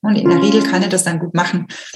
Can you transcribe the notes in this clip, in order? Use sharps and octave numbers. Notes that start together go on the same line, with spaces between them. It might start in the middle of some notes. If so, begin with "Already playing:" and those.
C#4 F4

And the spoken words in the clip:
Und in der Regel kann er das dann gut machen.